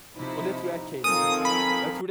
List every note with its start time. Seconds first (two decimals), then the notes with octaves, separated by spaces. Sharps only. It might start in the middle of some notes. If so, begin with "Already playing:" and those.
0.16 C3 F3 D#4 E4
1.04 D#3 F3 C4 A4 A#4 G#5 D#6
1.45 B5